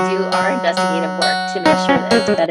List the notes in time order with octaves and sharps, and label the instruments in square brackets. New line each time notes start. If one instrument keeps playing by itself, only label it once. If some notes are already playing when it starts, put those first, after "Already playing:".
Already playing: [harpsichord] F#3 [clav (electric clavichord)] F#4
[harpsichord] F#3
F#3
F#4
[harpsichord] F#3 [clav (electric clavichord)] D#4
[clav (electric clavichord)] C#4
[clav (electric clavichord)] A#3 [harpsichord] C#4
[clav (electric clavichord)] G#3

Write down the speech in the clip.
do our investigative work to make sure that, that